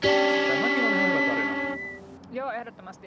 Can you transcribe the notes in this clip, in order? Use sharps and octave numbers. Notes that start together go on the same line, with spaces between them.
C#4 D4 G4 D5 B6